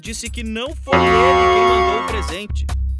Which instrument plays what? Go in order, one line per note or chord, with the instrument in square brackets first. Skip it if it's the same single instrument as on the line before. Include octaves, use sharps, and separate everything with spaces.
[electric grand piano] F2 [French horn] F#4 [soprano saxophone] F5 [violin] C#6